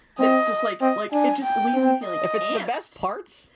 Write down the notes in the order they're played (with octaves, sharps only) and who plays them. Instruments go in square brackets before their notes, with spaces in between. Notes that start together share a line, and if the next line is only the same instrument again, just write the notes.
[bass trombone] C4 [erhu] D#5
[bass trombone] C4 [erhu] D#5
[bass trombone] D4 [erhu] G#5
[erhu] G5
[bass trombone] C4
[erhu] D#5